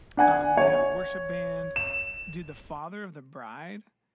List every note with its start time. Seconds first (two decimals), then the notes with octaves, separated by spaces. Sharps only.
0.17 D4 F#5 G#5
0.57 C#5
1.76 E7